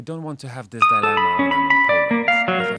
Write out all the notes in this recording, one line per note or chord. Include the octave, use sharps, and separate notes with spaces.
D#6
A4
B5
C#4
B5
B5
D5
A#3
F5
F#3
A#4